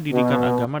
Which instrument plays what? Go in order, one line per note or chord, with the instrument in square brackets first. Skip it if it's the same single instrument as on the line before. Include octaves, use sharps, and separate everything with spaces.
[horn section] B2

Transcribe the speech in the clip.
didikan agama